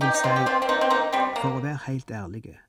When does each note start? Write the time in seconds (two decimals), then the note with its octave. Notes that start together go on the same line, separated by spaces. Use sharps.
0.01 D#4 G4
0.14 D#4
0.23 C4 F4
0.36 G4
0.46 C4 F4
0.62 C4
0.69 A#3 D#4
0.81 C4
0.90 A#3 D#4
1.12 G3 C4
1.36 A#3